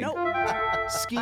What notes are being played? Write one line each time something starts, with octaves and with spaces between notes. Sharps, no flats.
F4
E5
G5
A4
E5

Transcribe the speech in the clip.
No, Skiing.